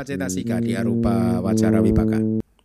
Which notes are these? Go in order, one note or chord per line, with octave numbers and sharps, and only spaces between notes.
F#2
A#2
A#2
A2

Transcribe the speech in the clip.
cetasika di arupa wacara wipaka?